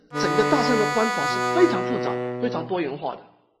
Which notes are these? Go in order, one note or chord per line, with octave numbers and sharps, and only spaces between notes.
D3 B3
B2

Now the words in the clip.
整个大圣的观法是非常复杂的，非常多元化的。